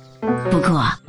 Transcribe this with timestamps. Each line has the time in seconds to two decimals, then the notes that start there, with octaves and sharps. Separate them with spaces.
0.22 A3
0.27 B2 B3
0.45 F#3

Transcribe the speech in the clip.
不过，